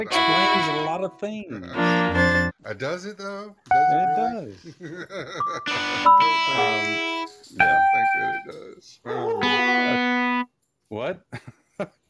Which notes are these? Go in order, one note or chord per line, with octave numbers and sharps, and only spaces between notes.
E4 F#4
F3 A#3 D4 F4
F2 D4 C5 A6
F#5
D6
B3 D4
D5 B5 E6
E4
G#4 F#5 G#5
G5
B3